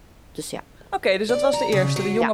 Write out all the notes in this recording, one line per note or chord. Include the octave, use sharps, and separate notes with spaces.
D5
A#5
C#3
F#3